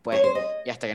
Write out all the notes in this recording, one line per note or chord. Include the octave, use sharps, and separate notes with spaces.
C#5
C5
D#5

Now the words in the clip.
pues. Y hasta que